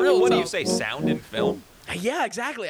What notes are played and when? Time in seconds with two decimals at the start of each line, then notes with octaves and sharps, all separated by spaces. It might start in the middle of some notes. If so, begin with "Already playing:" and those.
Already playing: F#4
0.25 F#2 D#3 F#3 A#3
0.62 G#2 F#3 A#3
0.99 D#2 D#3 F#3 A#3
1.36 F#2 F3 G#3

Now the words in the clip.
I mean, what do you say? Sound in film? Yeah, exactly.